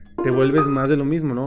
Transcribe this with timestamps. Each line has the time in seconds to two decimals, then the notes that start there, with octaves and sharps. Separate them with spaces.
0.18 F4
0.32 G4
0.58 D#6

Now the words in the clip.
te vuelves más de lo mismo, ¿no?